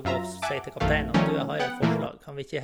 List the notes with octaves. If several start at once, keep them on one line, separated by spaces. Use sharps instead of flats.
F#2 F4 E5 A#5
E5 F#5 G#5 A5 D6 D7
A#1 F#2 D#3 A3 F5
D#3 F3 G3 A3 C#4 A#4
B3 F#5 G5
A#2 E3 A3 A#3 E4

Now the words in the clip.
å gå og si til kapteinen at du, jeg har et forslag, kan vi ikke